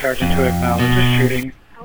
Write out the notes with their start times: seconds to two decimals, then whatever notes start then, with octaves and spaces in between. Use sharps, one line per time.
0.22 F2
0.79 B2